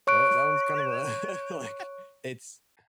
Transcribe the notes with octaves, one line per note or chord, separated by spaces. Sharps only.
C#5 C#6 F#6 D7